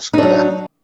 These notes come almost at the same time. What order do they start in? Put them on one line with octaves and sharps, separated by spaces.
D#4 D4 F#3